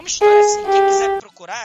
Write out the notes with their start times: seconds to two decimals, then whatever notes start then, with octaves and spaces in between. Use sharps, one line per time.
0.21 G#4
0.66 G4